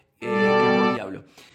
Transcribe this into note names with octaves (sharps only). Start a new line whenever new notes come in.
B2 G3 A4 D5